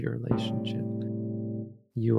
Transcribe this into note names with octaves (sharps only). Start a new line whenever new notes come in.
A2 C3 G3